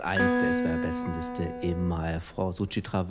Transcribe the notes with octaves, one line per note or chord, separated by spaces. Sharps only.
B3 G#6